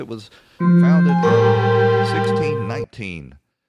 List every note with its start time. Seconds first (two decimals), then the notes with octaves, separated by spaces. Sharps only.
0.60 F3 C5
1.09 G#5
1.23 A2 G3 A#4 D6